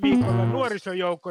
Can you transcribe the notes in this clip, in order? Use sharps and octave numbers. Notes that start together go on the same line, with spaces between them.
C#4
B3
A2
A#2